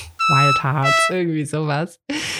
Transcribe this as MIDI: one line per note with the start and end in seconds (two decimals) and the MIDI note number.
0.20 0.59 88
0.84 1.07 76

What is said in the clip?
Wild Hearts, irgendwie sowas.